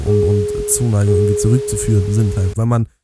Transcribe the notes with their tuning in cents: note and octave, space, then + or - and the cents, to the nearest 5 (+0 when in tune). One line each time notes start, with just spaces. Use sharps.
G#4 +5
G#4 +5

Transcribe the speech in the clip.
und, und Zuneigung irgendwie zurückzuführen sind halt, weil man